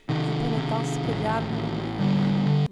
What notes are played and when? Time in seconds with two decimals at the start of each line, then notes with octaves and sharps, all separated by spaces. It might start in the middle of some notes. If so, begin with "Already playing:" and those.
0.09 C3 D#3
0.57 C3
1.04 A1
1.51 A1
1.99 D3 G3
2.46 D3